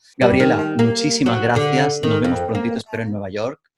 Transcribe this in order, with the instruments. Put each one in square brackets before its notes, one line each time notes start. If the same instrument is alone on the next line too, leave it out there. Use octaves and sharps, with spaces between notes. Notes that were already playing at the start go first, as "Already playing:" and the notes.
[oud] G3
D#3
A#3
F#3
D3
D#3
F2
A#3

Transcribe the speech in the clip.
Gabriela, muchísimas gracias. Nos vemos prontito, espero en Nueva York,